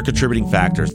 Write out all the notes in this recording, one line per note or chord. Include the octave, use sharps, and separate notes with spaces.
F#3
G#3
F#3
E3
F#3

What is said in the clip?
contributing factors